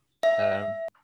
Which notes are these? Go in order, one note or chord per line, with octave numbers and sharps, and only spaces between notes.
E5